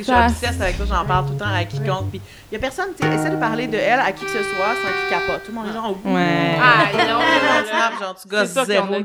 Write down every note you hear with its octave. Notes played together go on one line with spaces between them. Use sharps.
D#2
F2
D1
A#1
C#3
G#2
C#3
G2
D#3 F#4 A#4
G4
F#4
D3
E4 A5
B2 A3 A#3 D4
C5